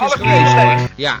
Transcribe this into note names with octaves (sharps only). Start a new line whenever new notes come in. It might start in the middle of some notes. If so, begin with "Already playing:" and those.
B2 A5